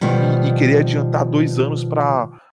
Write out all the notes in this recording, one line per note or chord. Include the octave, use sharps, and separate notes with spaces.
B2 D#3 F3 G3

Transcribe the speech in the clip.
e, e querer adiantar dois anos para